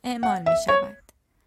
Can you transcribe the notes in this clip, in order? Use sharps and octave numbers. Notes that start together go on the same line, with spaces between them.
F#5
E5
C#5